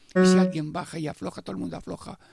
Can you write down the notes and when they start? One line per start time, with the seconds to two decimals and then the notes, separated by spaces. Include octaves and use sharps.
0.16 F#3